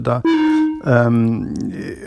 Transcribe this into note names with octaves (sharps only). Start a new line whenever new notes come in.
E4
D#4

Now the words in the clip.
da ähm,